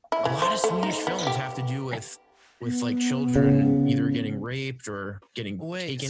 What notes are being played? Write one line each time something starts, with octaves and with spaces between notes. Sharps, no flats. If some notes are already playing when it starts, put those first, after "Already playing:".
E4
E3
C5
A3
D#4
B3
G4
B3
C#3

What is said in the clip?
a lot of Swedish films have to do with with like children either getting raped or getting Wait, taken.